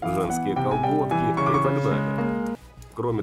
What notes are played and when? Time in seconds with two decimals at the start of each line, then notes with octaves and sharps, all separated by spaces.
0.02 E3 F5
0.29 B3 F#5
0.56 C3 G5
0.71 G#5
0.83 G3 G5
1.11 E3 G#5
1.37 C#3 C#6
1.46 D6
1.54 C#6
1.64 C#3
1.91 G#3
2.18 A#3